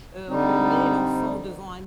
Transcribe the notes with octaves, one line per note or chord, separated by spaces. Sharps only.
D3 G3 C4 D#4